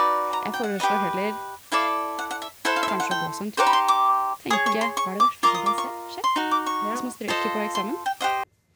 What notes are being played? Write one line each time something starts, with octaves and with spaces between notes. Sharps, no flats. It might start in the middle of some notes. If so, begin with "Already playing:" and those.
Already playing: D#4 F#4 B4 D5
A#5
G5
F#5
G4 B4 D#5
E4 A4 D5 F5
F#5
F#5
E5
E4 A4 C5 F#5
F5
E5
F5
F#5
G5
D#4 G4 C5 F#5
B5
C6
D6
G#4 C#5 D#6
C#6
C6
C#6
D6
F4 A#4 D#5 D6
D#6
D6
C#6
C6
D#4 F#4
D6
C#6
F4 A4 C5 D#5
C6
G5
G4 C5 D#5 F#5